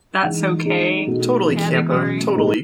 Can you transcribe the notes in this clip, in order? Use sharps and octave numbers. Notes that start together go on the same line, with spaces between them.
E3 G#3 D#4
G#3 D#4 G#4
B2 A3 D#4 F#4
E3 G#3 B3
B2 F#3 C#4
A2 G#3 B3 D#4 G#4